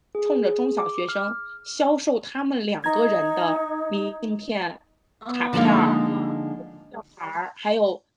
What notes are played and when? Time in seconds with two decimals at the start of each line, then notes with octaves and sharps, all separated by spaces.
0.15 G#4
0.78 D6
1.09 F6
2.84 D#4 A#5 G#6
5.53 D3 F3 G3 G#3 A#3 D#4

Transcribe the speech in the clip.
冲着中小学生销售他们两个人的明信片、卡片儿、吊牌儿，还有。